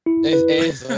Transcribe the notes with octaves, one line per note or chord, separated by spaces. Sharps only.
E4
B4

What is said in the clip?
Es, eso,